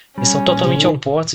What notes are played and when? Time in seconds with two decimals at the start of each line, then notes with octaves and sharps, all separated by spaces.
0.18 G3 C#4
0.47 A#2